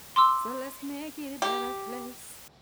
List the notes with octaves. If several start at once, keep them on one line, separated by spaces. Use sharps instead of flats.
C6 D6 E6
G4